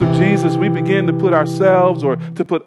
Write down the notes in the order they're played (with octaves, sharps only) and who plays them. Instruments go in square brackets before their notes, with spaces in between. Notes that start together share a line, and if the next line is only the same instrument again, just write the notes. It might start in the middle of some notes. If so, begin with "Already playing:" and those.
[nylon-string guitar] C3 E3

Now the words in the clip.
of Jesus, we begin to put ourselves or to put